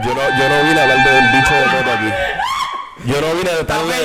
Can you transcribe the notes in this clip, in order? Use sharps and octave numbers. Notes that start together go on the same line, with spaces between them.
G5 A5